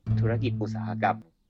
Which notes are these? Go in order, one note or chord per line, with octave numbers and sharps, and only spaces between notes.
A2 A3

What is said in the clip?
ธุรกิจอุตสาหกรรม